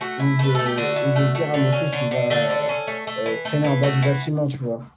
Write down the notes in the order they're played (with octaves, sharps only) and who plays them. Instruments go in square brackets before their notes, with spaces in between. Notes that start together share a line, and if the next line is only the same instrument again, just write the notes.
[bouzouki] A3 F#4
E4
A3 B4
A3 A4
G4
D3 F#4
E4
A3
A3
D3
C#4
D3
D3
D3 A3 A4
D3
C#4
A3
A3
E3
A3
E3
A3 F#4
E3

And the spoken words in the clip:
ou de ou de se dire à mon fils il va traîner en bas du bâtiment, tu vois.